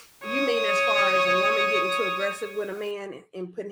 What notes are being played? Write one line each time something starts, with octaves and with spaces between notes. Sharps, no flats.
C#5 D#6